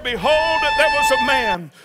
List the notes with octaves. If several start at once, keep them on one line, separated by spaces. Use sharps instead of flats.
A5